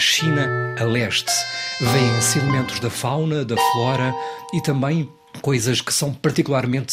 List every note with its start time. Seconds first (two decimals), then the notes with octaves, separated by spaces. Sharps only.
0.19 B2 A4
1.28 C5 F5
1.86 A#2 G3 B3 C#4
2.48 G2 C6 F#6
3.57 A#4 G5 A#5 B5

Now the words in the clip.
China a leste. Vêm-se elementos da fauna, da flora e também coisas que são particularmente